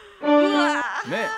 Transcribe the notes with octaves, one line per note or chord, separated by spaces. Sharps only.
D4 D5